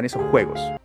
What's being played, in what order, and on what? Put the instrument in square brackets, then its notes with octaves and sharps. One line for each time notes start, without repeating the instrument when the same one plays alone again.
[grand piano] G4
D2 G#4
F5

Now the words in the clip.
en esos juegos,